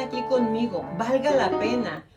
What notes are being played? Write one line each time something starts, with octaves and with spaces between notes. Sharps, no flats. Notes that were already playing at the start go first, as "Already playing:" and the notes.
Already playing: D2 D3 A4
A4
G2 D3 A4
D2 D3
G2 D#3 G4
F#4
D#4
D#4
D3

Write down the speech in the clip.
aquí conmigo valga la pena,